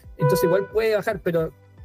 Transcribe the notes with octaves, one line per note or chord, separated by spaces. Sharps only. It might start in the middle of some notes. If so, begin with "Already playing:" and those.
B4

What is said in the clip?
entonces igual puede bajar, pero